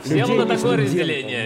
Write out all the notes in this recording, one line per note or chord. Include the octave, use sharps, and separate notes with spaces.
C#3
F#3 A3 C#4
C#3